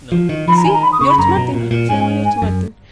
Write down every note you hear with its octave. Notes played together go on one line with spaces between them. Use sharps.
F3
D#3
F3 B5
A#5
D#3 G#5
A#5
B5
D#6
C#3 C#6
B5
F#2 A#5
C#3
B2
A#2
A#2
G#2 G#5
G#5
F#2